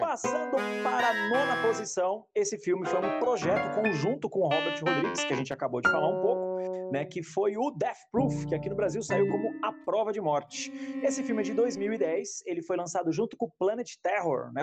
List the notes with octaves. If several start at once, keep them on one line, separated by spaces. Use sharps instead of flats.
B3 C5
G#3
E4 C5 A#5 B5 G#6
B2 E3 C4
F4 G#4 B4 C5 F5 F#5
D#4 C#5 D#5 E5 G5
F#5
G1 F#2 B2
D3 B3 D4 C#5 F5 C7
A3 A6 D#7
D4
C4
F2
D4
C#2
F#3 F6
A#1 D3 A#3
C#3 G3 B5 A6 B6 E7
C#4 D#4 E4
C4 C#4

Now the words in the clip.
passando para a nona posição, esse filme foi um projeto conjunto com o Robert Rodrigues, que a gente acabou de falar um pouco, né? Que foi o Death Proof, que aqui no Brasil saiu como A Prova de Morte. Esse filme é de 2010, ele foi lançado junto com o Planet Terror, né?